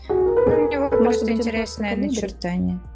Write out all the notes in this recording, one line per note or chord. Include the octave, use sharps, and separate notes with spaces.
F#4 G#4
A#4
B4
G#4 A#4
A4 B4